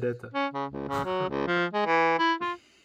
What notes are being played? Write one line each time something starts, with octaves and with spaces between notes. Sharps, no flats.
C#4
C#3
C#2
C#3
F#3
C#2
F3
G#3
E3
E4
F4